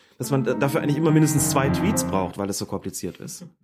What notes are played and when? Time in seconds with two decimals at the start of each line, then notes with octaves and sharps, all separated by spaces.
0.24 A3
0.52 D#4
0.80 D#3
1.09 D#3
1.37 F#1
1.64 F2
1.93 C4